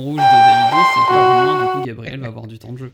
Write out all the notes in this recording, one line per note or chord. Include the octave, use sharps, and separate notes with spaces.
G5
C6
F#4